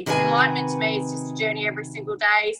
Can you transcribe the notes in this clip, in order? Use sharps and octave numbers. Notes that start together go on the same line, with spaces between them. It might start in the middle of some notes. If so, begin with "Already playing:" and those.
C3 D#3 F#4 B4 C#5 G#5